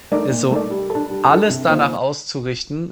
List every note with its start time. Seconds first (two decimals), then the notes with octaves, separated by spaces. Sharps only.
0.12 A3 D#4 A#4 D5
0.31 A#2
0.51 A3 D#4 A#4 D5
0.70 G3
0.90 A4
0.95 D4
1.10 G3
1.30 D4 A4
1.50 C3
1.69 D#3 A#3 F4 C5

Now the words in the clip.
ist so, alles danach auszurichten.